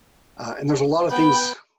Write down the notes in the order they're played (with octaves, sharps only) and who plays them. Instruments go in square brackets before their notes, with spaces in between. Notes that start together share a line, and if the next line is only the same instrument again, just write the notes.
[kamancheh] B3 G5 [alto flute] B5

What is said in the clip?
Uh, and there's a lot of things